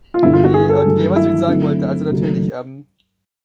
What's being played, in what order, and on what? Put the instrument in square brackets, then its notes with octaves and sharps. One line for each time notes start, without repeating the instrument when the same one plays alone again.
[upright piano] F4
[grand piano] G1 G2 D3 [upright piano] E4
[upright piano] F4
F#4
G#4
A4
[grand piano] G2 D#3 F#3 A3
[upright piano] E4
[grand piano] D3 F#3 A3 C4 D#4
F#1 F#2 D#3 F#3 A3